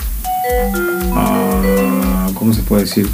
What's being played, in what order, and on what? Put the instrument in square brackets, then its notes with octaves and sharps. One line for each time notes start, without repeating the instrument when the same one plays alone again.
[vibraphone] F#5
B4
G3
F4
F#3
B3
A#4
B4
C4
C5